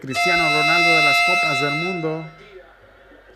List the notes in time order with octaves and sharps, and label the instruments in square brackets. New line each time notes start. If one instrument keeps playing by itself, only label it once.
[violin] F5 E6